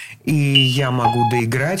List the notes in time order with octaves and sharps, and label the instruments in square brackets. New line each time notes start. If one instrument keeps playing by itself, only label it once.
[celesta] F7 F#7
[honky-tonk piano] G#5